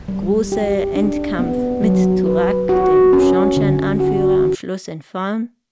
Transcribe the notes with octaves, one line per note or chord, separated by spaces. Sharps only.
G3
G4
D4
B3
F#3
B4
F#4
C#4
D3
F#4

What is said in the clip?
große Endkampf mit Turak, dem Shanshan-Anführer, am Schluss in Form,